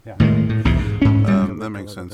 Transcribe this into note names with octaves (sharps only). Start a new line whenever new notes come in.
A2 D#3 G3 G#3
A2
B1 E2 G#2 C3
G#2
G#2 C#4
G3